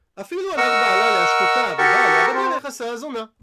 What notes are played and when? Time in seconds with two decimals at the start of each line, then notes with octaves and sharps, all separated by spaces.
0.58 A#4 D#5 F#5 C#6 E6
1.78 F#4 G4 A4 A#4 C#6
2.34 C4